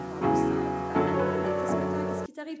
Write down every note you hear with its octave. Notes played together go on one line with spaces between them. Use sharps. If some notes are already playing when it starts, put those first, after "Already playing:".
Already playing: E2 C#3 F#3
E2 C#3 F#3 G#4
F#2 D3 F#3 A4
C#5
B4
D5
F#2 D3 F#3 E5